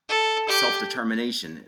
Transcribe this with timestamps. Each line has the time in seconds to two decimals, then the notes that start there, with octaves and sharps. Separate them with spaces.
0.09 A4
0.48 G4